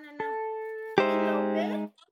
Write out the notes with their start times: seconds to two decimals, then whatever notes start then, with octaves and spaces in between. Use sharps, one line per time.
0.20 A4
0.98 G#3 D#4 G4 C5 E5